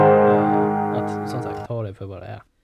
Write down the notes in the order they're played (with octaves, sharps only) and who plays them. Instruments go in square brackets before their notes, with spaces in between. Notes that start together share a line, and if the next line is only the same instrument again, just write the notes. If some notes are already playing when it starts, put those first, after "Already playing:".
Already playing: [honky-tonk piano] G#2 D#3 G#3 [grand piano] C5